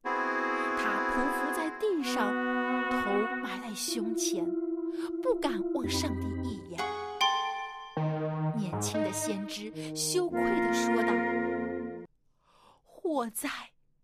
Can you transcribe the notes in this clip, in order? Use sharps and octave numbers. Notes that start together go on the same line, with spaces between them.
B3 C4 E4 F#4 G#4
B3 F#4
E4 F4
F2 C4 D#4 G4 B5
G#4 F#5 C#6
A4 G5 C6
D#3
G#2
D#4
D#3
F2 A#3 F4 A#4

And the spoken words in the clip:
他匍匐在地上，头埋在胸前，不敢望上帝一眼。年轻的先知羞愧的说道：“祸哉，